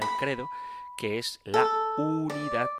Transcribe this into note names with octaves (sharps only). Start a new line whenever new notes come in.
B5
A4
D5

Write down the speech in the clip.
el credo, que es la unidad